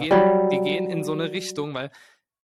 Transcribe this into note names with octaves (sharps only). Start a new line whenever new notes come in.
F#3 G3